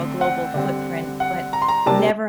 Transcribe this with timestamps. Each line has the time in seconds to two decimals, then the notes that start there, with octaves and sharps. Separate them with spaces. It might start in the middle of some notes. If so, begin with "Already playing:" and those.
Already playing: D3 A3 C4
0.21 F#5
0.54 D3 G3 C4
1.20 F#5
1.53 A#5
1.62 C6
1.69 A#5
1.86 C3 G3 A#3 D4 A5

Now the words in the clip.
a global footprint, but never